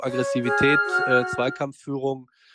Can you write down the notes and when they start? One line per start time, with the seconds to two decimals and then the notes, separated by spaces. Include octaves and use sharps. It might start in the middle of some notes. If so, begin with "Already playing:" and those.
0.08 C#5
0.44 G#4 F6
0.85 F#4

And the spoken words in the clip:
Aggressivität, äh, Zweikampfführung,